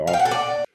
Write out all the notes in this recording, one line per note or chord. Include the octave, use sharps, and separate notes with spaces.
F5
G5
F#5
A4
D5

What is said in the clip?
author.